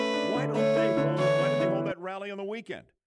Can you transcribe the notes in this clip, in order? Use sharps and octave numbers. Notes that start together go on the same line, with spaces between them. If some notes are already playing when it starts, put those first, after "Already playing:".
Already playing: A3 C#4 B4
D4
D3
A3 C#5
E4
D3
E3 C#5
B3
E4